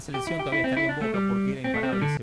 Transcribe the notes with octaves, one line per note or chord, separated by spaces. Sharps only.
G4
E4
G4
E4
C4
E4
D4
A3
G3
C4
A3
C4
G3
D3